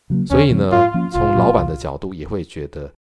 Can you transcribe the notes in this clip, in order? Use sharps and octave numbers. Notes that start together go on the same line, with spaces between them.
C#3 F#3 A#3
D#2 C#4
C#3 F3 C4
G#2 F4
F3 A#3 C#4
C2 F4
A#2 F#3 C#4
C2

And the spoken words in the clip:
所以呢，从老板的角度也会觉得